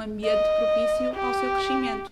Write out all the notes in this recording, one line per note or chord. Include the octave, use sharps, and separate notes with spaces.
D#5
G4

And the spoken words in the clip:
ambiente propício ao seu crescimento.